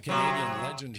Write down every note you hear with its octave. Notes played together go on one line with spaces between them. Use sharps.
C3 F#3